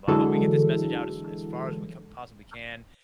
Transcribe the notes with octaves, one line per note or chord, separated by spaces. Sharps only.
D3 E3 F#3 G#3 A4